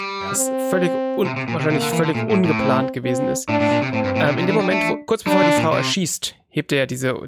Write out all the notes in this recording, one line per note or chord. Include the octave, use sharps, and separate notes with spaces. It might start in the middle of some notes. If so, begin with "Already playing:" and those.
Already playing: G3
C4
C3
C3
A#2
C3
C3 A#3
D3
E3
D3
A#2 A3
A2
A2
C4
C4
A2 D4
A2
A#2
C3
A2 C4
G2
A2
C3
C3 D4
E3
G3
A3
G3 D4
D3
A#2
C3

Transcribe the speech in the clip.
Ja. das völlig un, wahrscheinlich völlig ungeplant gewesen ist. Ähm, in dem Moment, wo kurz bevor er die Frau erschießt, hebt er ja diese